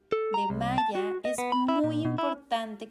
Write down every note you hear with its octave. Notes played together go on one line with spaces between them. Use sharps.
A4
A#5
C2
A5
F#4
D#5
B3
B5
E4
A#2
B2
E4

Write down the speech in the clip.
de Maya es muy importante